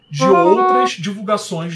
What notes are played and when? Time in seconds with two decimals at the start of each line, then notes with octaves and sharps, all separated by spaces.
0.21 C4
0.32 F4
0.44 D#4
0.56 F#4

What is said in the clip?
de outras divulgações